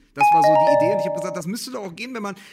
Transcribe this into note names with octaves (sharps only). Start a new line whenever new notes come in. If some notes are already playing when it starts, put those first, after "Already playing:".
G#5
G#5
D#5
A#5
D5